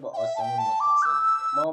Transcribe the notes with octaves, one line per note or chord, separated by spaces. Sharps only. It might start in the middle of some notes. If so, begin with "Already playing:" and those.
G5
E5
A5
G5
A5
D6
G6
E6